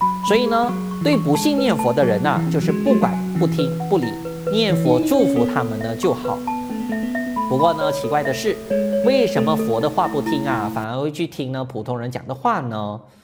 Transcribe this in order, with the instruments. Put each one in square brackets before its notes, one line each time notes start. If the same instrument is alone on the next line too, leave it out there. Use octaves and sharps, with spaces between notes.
[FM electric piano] F#3 [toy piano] B5
[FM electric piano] A3 [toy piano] B5
[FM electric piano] G#3
[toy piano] G#4
[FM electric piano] G#3
[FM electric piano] F#3 [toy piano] C#6
[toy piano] C#6
[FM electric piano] E3
[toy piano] C#6
[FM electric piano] G#3 [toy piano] A5
[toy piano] B4
[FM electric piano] A3
[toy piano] A5
[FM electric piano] F#3 [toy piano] G#4
[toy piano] E4
[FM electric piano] E3
[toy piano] C#4
[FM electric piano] F#3
[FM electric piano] G#3 [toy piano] F#4
[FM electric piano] A3
[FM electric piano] G#3 [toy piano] F#4
[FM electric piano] F#3
[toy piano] G#5
[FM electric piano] E3 [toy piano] C#4
[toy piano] B4
F#5
E4
B4
B4
[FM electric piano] E3 [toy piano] C#5
[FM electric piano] D#4
[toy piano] G#5
[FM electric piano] E4
D#4
[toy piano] C#5
[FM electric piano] C#4
[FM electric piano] B3 [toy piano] A4
[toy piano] A4
E5
C#6
B4
A5
[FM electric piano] A3 [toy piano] C#4
[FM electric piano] B3
[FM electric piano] A3 [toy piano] E5
[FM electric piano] B3
[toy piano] E5
[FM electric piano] B3
[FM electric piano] A3 [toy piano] B5
[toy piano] B5
C#5
A4
E5
A4
[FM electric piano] G#3 [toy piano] C#5
[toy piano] C#5
[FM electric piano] G#3
[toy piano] C#5
[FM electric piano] A3 [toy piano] A4
[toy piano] A4
D#4
E4
E4
E4